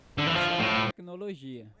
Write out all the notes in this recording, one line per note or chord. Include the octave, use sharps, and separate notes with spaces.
D3
E3
F3
A2